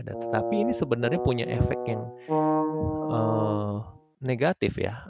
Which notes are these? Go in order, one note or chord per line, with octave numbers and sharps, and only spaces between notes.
A#2
B2
B2
D#3
D#3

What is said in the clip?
Tetapi ini sebenarnya punya efek yang uh, negatif ya.